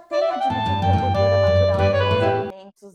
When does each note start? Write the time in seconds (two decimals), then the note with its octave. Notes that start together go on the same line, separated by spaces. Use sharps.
0.13 D5
0.22 E5
0.31 F#5
0.40 G5
0.50 A2 A5
0.66 G2
0.82 F#2 G5
0.93 A2
0.98 G2
1.14 G2 D5
1.47 F#2
1.74 A2
1.79 G2 G4 B4 D5
1.93 C#5
2.00 B4
2.11 A2
2.21 B3 E4 G4